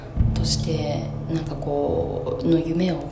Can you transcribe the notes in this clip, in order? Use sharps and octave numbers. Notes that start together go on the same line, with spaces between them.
A2 D3